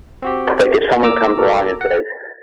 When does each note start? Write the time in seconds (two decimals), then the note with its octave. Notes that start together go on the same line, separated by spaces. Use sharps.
0.22 C4 F#4 G4
1.03 A#3 A#5 D6 E6
1.37 F#4 A4 A#4
1.81 F#5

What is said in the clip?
like if someone comes along and says,